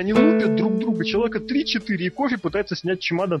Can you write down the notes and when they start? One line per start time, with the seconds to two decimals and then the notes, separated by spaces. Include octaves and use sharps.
0.16 A3 B4